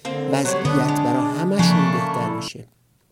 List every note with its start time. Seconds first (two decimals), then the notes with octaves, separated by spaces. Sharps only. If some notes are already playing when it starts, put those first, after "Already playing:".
0.05 D3 A#3 C4
0.45 F#3 G3 C#5
0.65 D3 B3 D4
0.88 G#3
1.59 C#3 F3 A3 A#3 D4
2.25 E4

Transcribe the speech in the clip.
وضعیت برای همشون بهتر میشه.